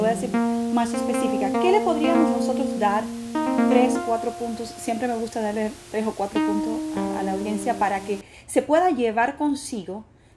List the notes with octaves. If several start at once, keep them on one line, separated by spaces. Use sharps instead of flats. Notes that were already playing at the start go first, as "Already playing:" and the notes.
Already playing: F3 G3
A#3
C4
C4
A#3
C4
A#3
D#4
C4
A#3
C4
F4
D#4
G3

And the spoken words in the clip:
voy a decir más específica, ¿qué le podríamos nosotros dar? tres, cuatro puntos, siempre me gusta darle tres o cuatro puntos a, la audiencia para que se pueda llevar consigo